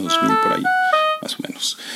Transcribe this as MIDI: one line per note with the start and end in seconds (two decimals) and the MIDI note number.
0.08 0.29 64
0.29 0.53 69
0.65 0.92 78
0.93 1.14 75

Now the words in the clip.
2000, por ahí, más o menos.